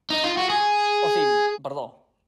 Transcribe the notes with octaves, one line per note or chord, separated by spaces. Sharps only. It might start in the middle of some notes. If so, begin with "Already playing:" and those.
D#4
F4
F#4
G#4